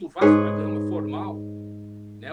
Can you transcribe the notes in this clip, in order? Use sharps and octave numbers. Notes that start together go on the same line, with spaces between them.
G#2 G#4 B4 C#5